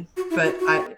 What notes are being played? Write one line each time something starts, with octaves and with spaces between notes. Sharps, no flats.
F#4
E4
F#4
F#4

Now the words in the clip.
yeah. but I